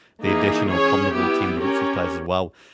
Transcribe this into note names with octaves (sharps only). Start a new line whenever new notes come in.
E3 A#3 D#4 G#4
C#4 G#4 C#5
G3 B3 E4 G4
C#4 G4 A#4 C#5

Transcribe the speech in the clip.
the additional CONMEBOL team the group stage players as well.